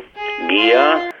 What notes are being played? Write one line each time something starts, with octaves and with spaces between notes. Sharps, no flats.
G#4
F4 C6